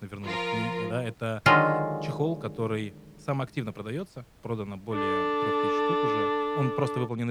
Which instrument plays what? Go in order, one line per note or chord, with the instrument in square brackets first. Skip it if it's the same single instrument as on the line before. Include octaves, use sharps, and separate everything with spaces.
[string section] F3 F4 A#4
[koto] D3 D#3 F#3 G#3 F4 D#5
[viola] D4 A4